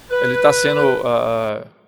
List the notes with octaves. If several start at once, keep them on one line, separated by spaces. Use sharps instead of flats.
B4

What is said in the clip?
ele está sendo uh,